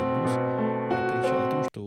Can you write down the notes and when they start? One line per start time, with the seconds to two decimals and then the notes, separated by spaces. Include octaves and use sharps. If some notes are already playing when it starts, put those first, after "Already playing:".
Already playing: B2 A3 C4 F#4
0.25 B2
0.58 A3
0.90 F#4
1.23 C4